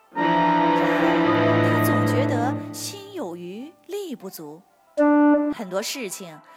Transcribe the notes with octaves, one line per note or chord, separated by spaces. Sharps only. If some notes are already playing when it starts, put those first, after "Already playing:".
E3 F3 D4 A#5
A2 D#5
D4